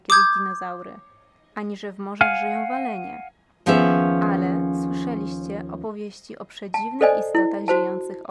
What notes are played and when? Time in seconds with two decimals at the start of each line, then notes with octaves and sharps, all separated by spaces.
0.10 D6 D#6 G6 G#6
2.21 F5 F#5 G#5 F6
3.66 D#2 F3 B3 C#4 G#4 E5
6.74 A5
7.01 A4 C5 D5 D#5 G#5
7.35 E4
7.68 F#4 C5 A5